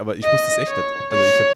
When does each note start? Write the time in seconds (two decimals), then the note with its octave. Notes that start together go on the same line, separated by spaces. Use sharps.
0.24 D#5
0.68 C#5
1.13 C#5